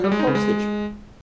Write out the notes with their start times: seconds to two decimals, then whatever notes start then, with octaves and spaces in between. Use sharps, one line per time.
0.04 G3
0.12 G#3
0.19 D#4
0.27 C#3
0.35 G#3